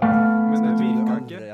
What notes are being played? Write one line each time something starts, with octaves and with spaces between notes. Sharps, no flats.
A3 B3 F5